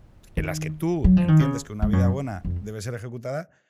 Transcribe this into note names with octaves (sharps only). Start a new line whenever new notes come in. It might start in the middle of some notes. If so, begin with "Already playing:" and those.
D#3
F#3
F3
D#3
C#3
G#2
F#2
F2